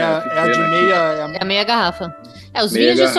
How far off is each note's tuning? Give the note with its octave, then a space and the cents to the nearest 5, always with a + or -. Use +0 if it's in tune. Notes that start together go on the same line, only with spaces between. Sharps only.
E5 -20
E5 +15